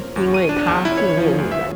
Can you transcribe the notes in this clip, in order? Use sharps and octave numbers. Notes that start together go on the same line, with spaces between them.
E2
D#7
D4
E2
E4
C#5
F3
D2
E5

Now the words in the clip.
因为他顾念你们。